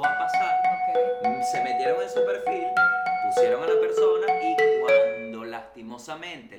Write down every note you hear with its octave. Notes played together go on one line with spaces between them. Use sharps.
F#5 F#6
F#5
F#5
B4
F#5
F#5
B4
B4
F#5
F#5 F6
F#5
B4
A4
A4
F#5
A4 B6
C#5 D7